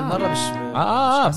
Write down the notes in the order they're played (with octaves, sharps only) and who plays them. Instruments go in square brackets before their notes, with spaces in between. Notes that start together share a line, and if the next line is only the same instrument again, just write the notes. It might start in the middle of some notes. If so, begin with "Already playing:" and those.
[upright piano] A2
[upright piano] B2 [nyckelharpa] D#4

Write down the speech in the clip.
بالمرة مش ب... آه آه مش حاسس.